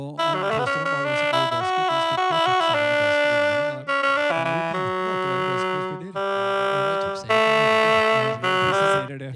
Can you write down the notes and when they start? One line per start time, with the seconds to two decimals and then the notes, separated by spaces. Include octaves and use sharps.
0.19 E4
0.35 F#3
0.42 G3
0.50 A3
0.59 B3
0.66 C#4
0.85 C#4
1.05 D4
1.33 E4
1.51 E4
1.61 F#4
1.89 E4
2.17 F#4
2.32 E4
2.46 F#4
2.61 E4
2.74 D4
3.88 C#4
4.02 C#4
4.17 D4
4.31 E3
4.45 E3
4.74 F#3
6.16 G3
7.30 A3
8.43 F#3
8.72 G3